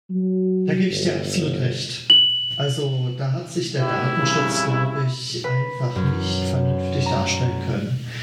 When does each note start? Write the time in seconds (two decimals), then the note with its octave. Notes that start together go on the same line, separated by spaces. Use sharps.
0.10 F#3
0.90 G1
2.10 F#7
3.79 G#1 B2 E4 G4
4.18 C2 G2 C#3
5.44 B4
5.96 F#2
7.06 A#5